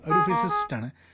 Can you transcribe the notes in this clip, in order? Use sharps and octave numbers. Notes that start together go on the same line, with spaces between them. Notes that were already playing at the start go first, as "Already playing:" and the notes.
G#4
A#3
G#4